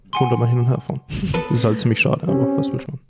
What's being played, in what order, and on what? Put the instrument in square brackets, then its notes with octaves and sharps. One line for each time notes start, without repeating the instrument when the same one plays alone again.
[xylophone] F#5 G#5 C6
[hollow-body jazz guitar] B3 A4 B4
[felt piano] C4 G4 [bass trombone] C#4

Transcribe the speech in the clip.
hundertmal hin und her fahren. Das ist halt ziemlich schade, aber was will schon.